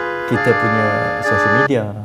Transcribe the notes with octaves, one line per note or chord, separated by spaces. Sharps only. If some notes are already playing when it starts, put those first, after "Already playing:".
Already playing: F4 G#4 B4
D4 G#4 D5 F5
D4 G#4 D5